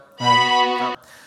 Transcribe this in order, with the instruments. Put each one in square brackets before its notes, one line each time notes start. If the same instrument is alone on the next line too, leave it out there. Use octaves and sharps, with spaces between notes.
[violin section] B3 F#4 B5